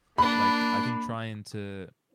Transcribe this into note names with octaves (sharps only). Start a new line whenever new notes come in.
A#3 D4 B5 F#6